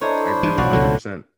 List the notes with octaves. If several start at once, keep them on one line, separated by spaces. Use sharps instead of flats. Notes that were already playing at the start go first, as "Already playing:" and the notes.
D4 E4 A4 C5 C#5 D#5 A#5
B5
E3
B1 F#4 C#5 D5 F5 F#5
C#2 B2 D3 F3